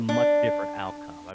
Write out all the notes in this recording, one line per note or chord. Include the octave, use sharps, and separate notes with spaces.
D4